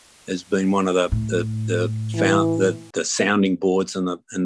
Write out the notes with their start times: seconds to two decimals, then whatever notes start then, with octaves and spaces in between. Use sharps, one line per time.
1.12 A2
2.15 E3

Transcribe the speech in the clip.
has been one of the the the, found, the the sounding boards and the and